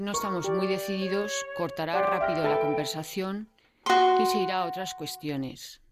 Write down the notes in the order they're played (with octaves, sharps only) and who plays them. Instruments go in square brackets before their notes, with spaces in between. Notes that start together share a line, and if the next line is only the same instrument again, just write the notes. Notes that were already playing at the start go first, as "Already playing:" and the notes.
[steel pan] A#4 [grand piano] C#6
[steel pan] G4 [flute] D5
[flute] C#5
[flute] G4 [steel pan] D5 F#5 C6
[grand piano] E5 F6 A#6 [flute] G5
[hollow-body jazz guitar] A4 B4
[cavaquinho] F#4 C6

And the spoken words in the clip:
no estamos muy decididos, cortará rápido la conversación y se irá a otras cuestiones.